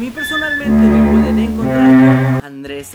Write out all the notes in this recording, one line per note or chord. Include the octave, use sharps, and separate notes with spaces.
A6
D2
C3